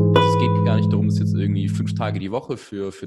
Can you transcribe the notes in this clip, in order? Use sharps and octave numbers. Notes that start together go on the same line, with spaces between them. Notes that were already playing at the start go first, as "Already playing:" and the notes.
Already playing: G#2 E3 G#3
B4